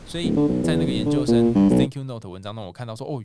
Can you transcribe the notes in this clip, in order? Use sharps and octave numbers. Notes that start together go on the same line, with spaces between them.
D1
D3
B1
E2
B1
D3
A#2
G2
B1